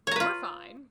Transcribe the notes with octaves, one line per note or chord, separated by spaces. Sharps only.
F4 B4 C#5 A#5